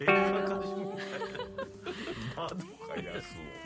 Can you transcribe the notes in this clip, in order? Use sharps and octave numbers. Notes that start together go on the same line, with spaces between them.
G3 F#4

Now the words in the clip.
円価歌手みたいな安